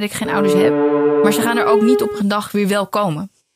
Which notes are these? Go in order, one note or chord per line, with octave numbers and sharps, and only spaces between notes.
D3
G#4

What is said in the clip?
dat ik geen ouders heb. Maar ze gaan er ook niet op een dag weer wel komen.